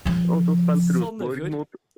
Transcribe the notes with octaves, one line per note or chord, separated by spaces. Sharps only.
C#3 F3